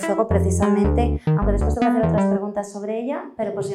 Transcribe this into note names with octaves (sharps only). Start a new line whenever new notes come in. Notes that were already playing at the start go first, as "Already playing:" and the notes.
E4
F2
G#3
D2
D#3
G1
D2
B3
E2
G3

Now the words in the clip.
fuego, precisamente, aunque después te voy a hacer otras preguntas sobre ella, pero por si